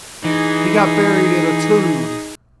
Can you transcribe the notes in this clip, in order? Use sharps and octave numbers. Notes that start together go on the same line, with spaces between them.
E3 D#4 G#4